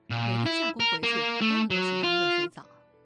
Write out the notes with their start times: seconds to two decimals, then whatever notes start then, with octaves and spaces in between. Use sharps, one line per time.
0.11 A#2
0.46 E4
0.80 A#4
1.03 A#3
1.41 A3
1.70 F#3
2.04 F4